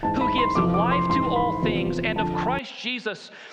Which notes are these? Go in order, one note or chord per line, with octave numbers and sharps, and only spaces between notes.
G#2 E3 A5
B5
C6
F2 C3 E3 D6
D6
C6
G#2 E3 C6
B5
E2 C3 F3
F2 D3 F3 A5
A5